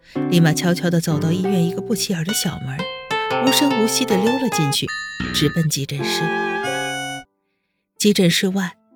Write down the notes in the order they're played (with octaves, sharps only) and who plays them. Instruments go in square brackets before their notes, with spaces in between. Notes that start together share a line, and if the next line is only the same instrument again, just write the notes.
[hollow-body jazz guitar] D3 C4 D4 F#4
G#2 D3 F3 G3
B1 G4 F#5
[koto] F#5
C5
A4
C3
A#5
A4
A#2
A5
G#4
[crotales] D#6 A6 A#6
[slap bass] B1 E2
[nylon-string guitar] F3 A3 F4 [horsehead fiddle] G4 G#5
[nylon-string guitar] C#3 C5 [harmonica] F#5